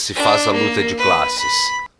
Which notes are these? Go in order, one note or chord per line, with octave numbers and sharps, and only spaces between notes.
D4
A#3
B4
B5